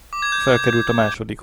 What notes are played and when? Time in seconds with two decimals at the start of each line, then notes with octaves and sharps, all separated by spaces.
0.13 D6
0.22 G#6
0.32 G6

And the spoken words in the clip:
felkerült a második